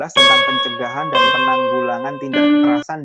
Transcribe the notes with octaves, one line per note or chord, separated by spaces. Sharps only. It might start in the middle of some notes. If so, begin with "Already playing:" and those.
C#5
C5
D4